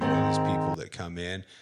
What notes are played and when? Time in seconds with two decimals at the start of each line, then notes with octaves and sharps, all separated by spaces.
0.01 G#2 D#3 G#3 C4